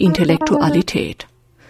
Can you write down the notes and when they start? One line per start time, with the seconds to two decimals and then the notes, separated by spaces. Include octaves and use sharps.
0.06 D#4
0.18 B4
0.29 C#4
0.41 D#4
0.53 D4